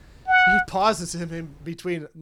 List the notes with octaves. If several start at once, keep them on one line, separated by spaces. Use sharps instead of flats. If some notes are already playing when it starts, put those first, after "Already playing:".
F#5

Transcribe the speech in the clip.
he pauses him in between